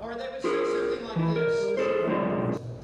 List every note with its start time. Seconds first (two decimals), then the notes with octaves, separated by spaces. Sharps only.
0.44 F4 G#4 A#4
1.16 E3 E4
1.36 A#4
1.77 G#4 A4 C5
2.07 F#2 A2 D3 G#3 F4 D5